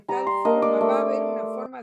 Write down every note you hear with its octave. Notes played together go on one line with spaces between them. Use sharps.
G3 A#5
C6
A#3 D4 D#5
D5
A3